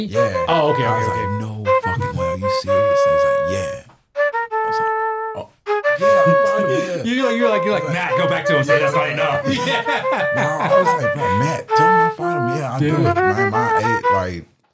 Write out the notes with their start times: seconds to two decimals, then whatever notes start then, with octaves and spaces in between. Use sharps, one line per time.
0.15 C#5
0.33 C5
0.48 B4
0.66 B4
1.66 C5
1.82 A#4
1.99 B4
2.17 C5
2.41 C5
2.67 C#5
4.16 D5
4.33 A#4
4.51 A4
5.67 G#4
5.83 D5
6.00 C#5
7.17 C#5
7.40 C#5
7.50 C5
8.09 C5
8.18 C#5
8.43 D5
8.68 D5
8.80 C#5
8.92 C5
9.18 D5
9.31 D5
9.43 C#5
9.56 B4
9.69 A#4
9.84 A#4
10.02 C5
10.18 D5
10.69 C#5
10.85 B4
11.02 D5
11.19 B4
11.69 A4
12.18 F4
12.86 E4
13.03 F4
13.15 F4
13.19 F#4
13.36 G4
13.53 A4
13.63 A#4
13.69 A4
13.82 A4
13.86 A#4
14.03 B4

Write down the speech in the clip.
Yeah. Oh, okay, I okay, was okay. like, no fucking way. Are you serious? And it's like, yeah. I was like, oh, yeah, I'm fine. Yeah. You're like you're like you're like Like- Matt. Go back to him. Say Yeah, that's not enough. Yeah. no, I was like, bro, Matt, tell him I fight him. Yeah, I'll do it. Man, my eight, like,